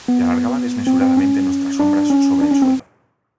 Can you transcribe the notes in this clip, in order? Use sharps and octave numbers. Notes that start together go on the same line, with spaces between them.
B3
C4
C4
C#4
D4
C#4
D4
C#4
C4